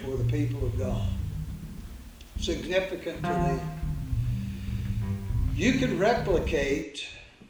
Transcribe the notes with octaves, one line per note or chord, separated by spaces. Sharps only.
C3
A#2
A2
G2
A2
G2
D3
D#3
F3
A3
A#3
A3
D#3
F3
D#3
D3
C3
A#2
G2
F2
G2
A2
G2
A2
G2
A#2
C3
D#3
D3
D#3
D3
D3
A3
A3
F3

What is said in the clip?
for the people of God. Significant to them. You could replicate